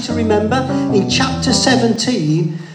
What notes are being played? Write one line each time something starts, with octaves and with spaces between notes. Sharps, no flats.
F#2 D#4
E3
C#3
G3 C#4
B2
E2
E2
G3
B2